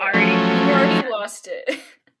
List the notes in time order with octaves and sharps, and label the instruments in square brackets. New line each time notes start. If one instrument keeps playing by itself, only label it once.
[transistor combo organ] F3 F#3 A3 C#4